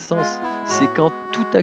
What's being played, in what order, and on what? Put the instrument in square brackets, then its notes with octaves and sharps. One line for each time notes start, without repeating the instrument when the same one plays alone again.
[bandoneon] G#3
F4
B3
E4
G#3
A2 F#4
B3
G#3
G#3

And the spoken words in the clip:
sens. C'est quand tout à